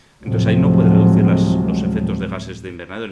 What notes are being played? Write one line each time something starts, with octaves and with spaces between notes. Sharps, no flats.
D2 A2 C3 F3 F#3 G#3